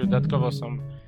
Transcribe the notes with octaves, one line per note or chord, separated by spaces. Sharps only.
G3
C#3
D#3
C#3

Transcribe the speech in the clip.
Dodatkowo są